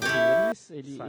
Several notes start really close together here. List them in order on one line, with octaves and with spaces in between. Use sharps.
G4 C#5 E4